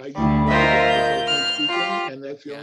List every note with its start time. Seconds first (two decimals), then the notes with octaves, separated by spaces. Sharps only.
0.16 D2 G3
0.49 F4 A#4 C5 D#5 E5
0.90 G6
1.27 F6
1.69 F4 G4